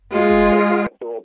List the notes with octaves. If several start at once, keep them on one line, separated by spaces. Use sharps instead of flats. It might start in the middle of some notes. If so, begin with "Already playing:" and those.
G#3 F4